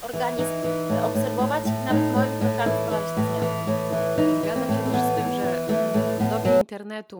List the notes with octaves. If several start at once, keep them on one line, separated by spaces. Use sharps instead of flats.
E3
E3 D#4
E3
A2
A2
A2
A2
A2 D#4
A2
A2
E3 E4
E3
A2
E3
A2
E3
E3 D#4
E3
C4
A2
C4
E3 B3
E3
E3
E3 A3
A2 A3
A2 B3
B2 F#3